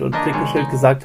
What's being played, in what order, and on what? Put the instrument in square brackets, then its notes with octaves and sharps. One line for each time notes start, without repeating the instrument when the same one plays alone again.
[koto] D3 A#3 D4 A#4 D#5
B2 D#3 G#3 C#5
D#4